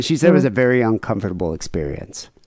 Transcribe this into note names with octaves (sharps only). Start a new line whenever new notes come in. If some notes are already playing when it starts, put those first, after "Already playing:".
F#3